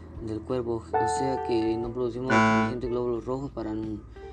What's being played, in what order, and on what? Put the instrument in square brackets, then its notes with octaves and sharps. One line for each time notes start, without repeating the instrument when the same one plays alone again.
[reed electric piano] A4 F#5 A5
[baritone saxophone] A2 [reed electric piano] F#6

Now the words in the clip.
del cuerpo. O sea que no producimos suficientes glóbulos rojos para